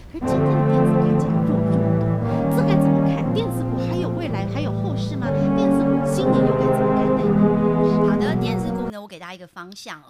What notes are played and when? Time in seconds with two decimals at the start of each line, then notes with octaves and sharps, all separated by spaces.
0.23 D3 F3 A3 C4
1.23 A2 E3 G3
2.23 D#3 G3 A#3 C#4
3.22 A#2 F3 G#3 C4
4.21 A2 E3 G3
5.21 D3 G3 A#3 C#4
6.21 C3 D#3 G#3 C4
7.21 E3 G#3 B3
8.20 B2 F#3 A#3